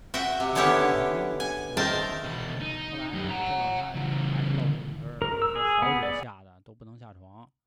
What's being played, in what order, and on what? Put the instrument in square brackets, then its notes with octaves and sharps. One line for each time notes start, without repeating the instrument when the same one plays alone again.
[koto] F#4 E5 F#5 G5
C3
D3 B3 C#4 E4 G4 C#5
G#5
D#3 A#4 C5 E5 G5 A5
[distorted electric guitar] B2 E3
D#4
F#2 G4
F#5 A#5
C#3 E3
[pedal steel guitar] A#4
E6
G#4
B3
D5